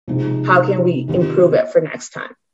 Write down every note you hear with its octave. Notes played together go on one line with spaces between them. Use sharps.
C3 F3 G#3 D#4
D#3 G3 C4 F4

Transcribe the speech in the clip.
how can we improve it for next time?